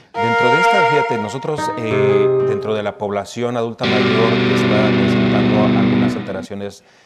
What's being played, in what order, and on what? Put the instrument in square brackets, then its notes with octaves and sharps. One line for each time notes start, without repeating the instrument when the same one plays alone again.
[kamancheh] A#4 [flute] F5
[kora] D#4
C3
G#4
C4
[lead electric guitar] B2 G3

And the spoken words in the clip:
Dentro de esta, fíjate, nosotros eh, dentro de la población adulta mayor que está presentando algunas alteraciones